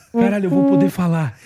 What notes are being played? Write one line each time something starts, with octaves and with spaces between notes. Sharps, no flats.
A#3
C#4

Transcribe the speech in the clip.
caralho, eu vou poder falar.